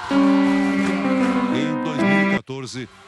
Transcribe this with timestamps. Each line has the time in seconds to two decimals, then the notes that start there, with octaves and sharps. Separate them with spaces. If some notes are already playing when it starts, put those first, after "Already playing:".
0.11 G3 C#4
1.04 C4
1.20 B3
1.36 B3
1.52 D#4
1.99 G3 E4